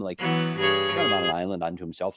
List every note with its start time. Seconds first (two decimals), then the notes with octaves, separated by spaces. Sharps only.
0.19 E3 F#3 B3
0.56 G2 G#4 C#5
0.96 G#4